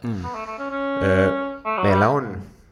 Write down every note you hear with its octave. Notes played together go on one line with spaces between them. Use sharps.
B3
A3
A3
C#4
C#4
A3
F#3
G3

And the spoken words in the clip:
Mm. Meillä on,